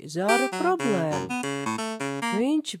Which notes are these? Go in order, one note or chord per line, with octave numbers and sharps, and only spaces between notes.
G4
F#3
C#3
F#2
B3
C#3
A2
A3
C#3
A#3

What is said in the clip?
zāra problēma. Viņš